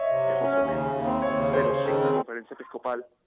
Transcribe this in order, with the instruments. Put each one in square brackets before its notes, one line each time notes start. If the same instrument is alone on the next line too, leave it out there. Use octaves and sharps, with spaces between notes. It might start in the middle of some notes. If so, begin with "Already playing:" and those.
Already playing: [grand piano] C#5 D#5 E5
[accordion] C3
F#3
C#4
D#2
C#3
D#2
C4
[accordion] D#2 [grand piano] C#5
[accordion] C#3
[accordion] C#3 [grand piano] C5
[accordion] C#3
[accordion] D#3 [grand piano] A4
[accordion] C4